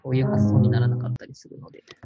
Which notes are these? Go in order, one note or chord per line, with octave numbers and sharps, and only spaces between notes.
C3
G#3
G#2
G#2
B2